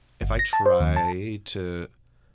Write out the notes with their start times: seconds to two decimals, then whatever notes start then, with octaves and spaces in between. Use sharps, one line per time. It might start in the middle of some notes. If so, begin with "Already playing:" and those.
0.22 G1
0.39 A#6
0.53 A5
0.66 C5
0.80 D#2
0.96 A5